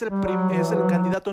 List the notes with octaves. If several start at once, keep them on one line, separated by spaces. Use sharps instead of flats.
G3
F#3
E3
F#3
F#3